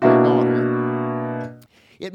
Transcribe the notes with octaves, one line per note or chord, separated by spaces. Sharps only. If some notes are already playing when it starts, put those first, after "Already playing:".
B2 A#3 D4 E4 F#4